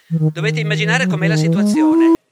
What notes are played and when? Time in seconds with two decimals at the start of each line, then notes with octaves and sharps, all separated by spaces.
0.11 E3
0.19 D#3
0.36 D#3
0.83 E3
1.01 F#3
1.12 D#3
1.19 E3
1.31 D#3
1.44 E3
1.56 G#3
1.74 D#4
1.93 E4